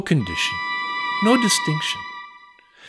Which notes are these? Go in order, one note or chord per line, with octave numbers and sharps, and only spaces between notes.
B5 D6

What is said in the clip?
condition, no distinction.